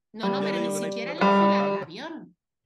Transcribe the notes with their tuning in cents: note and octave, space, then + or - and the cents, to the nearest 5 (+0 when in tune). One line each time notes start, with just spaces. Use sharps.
G3 +5
G3 +20